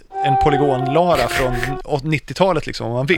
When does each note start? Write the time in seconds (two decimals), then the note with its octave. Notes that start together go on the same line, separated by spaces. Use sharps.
0.13 G4
0.47 F#4
0.81 F4
1.48 F#4